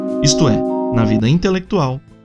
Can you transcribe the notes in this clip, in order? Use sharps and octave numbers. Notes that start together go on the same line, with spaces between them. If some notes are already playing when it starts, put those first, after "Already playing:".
Already playing: G3 C4 D#4 F#4 D#5
G5
A#5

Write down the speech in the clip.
isto é, na vida intelectual,